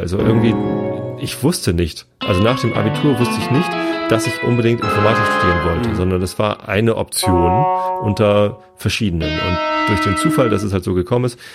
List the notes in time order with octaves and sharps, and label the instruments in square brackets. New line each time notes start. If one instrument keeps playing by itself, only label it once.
[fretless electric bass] G#2 [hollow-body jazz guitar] B2 [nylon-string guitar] F#3 C#4 [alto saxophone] C#5
[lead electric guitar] C4
C#5
D3
B3
A3
F3
G#4
E4
E4
B4
[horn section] F#2 C4 C6 [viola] D3 G#3 [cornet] G#4 [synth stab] E6
[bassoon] F#3
[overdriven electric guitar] D#4
[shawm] E5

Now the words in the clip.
Also irgendwie, ich wusste nicht. Also nach dem Abitur wusste ich nicht, dass ich unbedingt Informatik studieren wollte, sondern das war eine Option unter verschiedenen. Und durch den Zufall, dass es halt so gekommen ist,